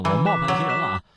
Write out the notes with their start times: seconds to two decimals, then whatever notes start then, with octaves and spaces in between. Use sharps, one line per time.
0.04 E3 A#5
0.26 D6 F#6 B6 E7
0.48 F#3 A#5
0.69 D6 F#6 B6 E7